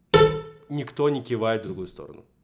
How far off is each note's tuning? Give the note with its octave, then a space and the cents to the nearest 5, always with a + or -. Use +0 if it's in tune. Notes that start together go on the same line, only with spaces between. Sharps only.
A4 +5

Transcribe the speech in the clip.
никто не кивает в другую сторону.